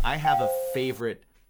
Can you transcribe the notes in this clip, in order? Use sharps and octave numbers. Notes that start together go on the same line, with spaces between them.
G5
F5
C5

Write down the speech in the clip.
I have a favorite